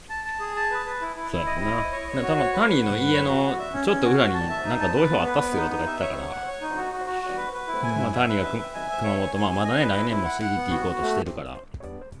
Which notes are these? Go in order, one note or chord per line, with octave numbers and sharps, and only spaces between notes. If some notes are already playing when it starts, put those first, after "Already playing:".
A5
A5
G#4
A5
B4
B4
E4
E4
E4
D#5
E4
D#5
C#5
C#5
F#4
C#5
B4
B4
F#5
B4
C#5
F#4
F#4
E5
C#4
C#4
F#4
F#4
A5
E5
D#4
A5
B4
B3
B4
B3
D#4
D#4
E5
C#5
C#5
F#5
C#5
D#4
F#4
F#4
F#4
F#4
B4
B4
E4
G#5
E5
E5
B4
E5
E5
G#5
E5
C#5
G#5
G#5
G#5
D#5
B4
E4
E4
F#5
F#5
B3
F#4
F#4
A3